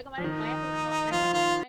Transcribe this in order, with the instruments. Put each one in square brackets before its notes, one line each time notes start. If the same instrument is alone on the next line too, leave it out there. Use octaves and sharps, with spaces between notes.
[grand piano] F3
[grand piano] D#3 [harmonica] D#4
[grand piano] F3 [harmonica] F4
[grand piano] F3
[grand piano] D#3 [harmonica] F4